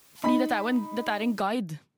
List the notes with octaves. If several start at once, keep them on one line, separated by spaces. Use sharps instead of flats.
D#4 B5